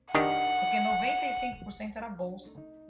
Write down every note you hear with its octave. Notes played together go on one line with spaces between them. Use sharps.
D#3 D4 G4 F#5